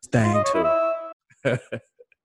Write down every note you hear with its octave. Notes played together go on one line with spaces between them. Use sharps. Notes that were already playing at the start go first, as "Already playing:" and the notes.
F4
D#5
C#5
E4
E5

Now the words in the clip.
Thing too. All